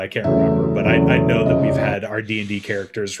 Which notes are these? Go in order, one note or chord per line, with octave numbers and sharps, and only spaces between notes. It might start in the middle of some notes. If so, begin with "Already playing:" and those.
E2 C#3 F#3 A3 E5
E2 C#3 F#3 A3
F1 F2 C#3 D#5
D5